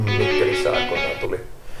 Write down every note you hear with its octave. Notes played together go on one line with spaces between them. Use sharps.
B3 F#4
C#4
D4
C#4
B3
C#4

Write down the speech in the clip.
Mikkelissä aikoinaan tuli